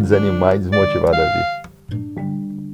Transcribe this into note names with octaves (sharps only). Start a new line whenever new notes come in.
D4
D5
F5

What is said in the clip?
desanimar e desmotivar Davi.